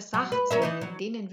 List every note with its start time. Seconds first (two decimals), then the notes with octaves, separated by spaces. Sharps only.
0.14 F#3
0.32 B4
0.50 C#4 A#4 E5
0.62 E3 D#4 E4
0.81 F#3